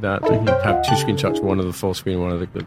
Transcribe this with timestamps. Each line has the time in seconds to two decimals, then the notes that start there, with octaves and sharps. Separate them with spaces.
0.23 D#4 E4 A4
0.47 F#2 C5 C#5 G5 F6
0.68 D2 F4 D#5 F#5
0.88 C#3 G4 A4 A5 F#6
1.25 D4 E4 G#4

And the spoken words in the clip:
like that. So you Mm-hmm. can have two screenshots, one of the full screen, one of the.